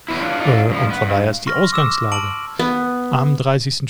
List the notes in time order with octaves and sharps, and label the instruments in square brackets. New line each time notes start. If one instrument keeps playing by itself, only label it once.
[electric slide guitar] F#3 B3 E4
D4 F4 G4 B4 C#5
D#4 F4
G2 F3
B3
G2
[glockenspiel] C6 C#6 F6 A#6
D6 E6 E7
A5 D7 F#7
[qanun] B3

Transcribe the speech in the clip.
äh, und von daher ist die Ausgangslage am 30.